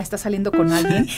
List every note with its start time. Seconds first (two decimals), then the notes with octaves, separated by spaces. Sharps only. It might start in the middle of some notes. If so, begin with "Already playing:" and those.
0.53 E4
0.85 G4